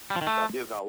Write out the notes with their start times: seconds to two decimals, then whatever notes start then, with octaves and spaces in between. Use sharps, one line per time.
0.10 G3
0.16 F3
0.21 D#3
0.27 A3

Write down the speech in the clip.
diezgan